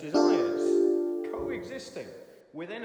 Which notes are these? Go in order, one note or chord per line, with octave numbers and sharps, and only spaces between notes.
D4 F4 G4 A4